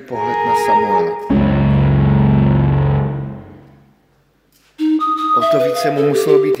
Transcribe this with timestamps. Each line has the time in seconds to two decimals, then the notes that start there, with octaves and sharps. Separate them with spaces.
0.15 G#4 A#4
1.30 F#1 C#2 G#3 C#4
4.79 D#4
5.00 D#6
5.17 D#6
5.41 E5
5.59 B4
5.75 F5
5.97 A4
6.13 G4
6.28 G4